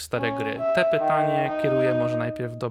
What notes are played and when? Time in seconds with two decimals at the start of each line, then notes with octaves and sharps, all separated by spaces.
0.17 C#4
0.59 E5
1.00 D#3
1.49 D#4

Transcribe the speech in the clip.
stare gry? Te pytanie kieruję może najpierw do